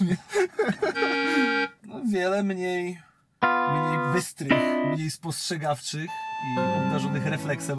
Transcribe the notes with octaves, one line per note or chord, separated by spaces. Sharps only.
C#4 A#4 G6
B3 F4
C4 D4 E4 F4 D5 D#5
A5
G#2 F#3 G3 C4 C5 F6
E3 C#4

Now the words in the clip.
nie? No, wiele mniej, mniej bystrych, mniej spostrzegawczych i obdarzonych refleksem